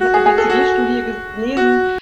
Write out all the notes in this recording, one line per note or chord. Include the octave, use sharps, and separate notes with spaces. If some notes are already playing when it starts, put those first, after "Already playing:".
Already playing: F#4
G#4
G#4
A4
F#4
F#4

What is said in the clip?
ich habe eine BCG-Studie gelesen,